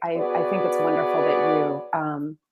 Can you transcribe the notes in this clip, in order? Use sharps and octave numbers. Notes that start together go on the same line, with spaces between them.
B3 F#4 G#4 B4 C#5 D5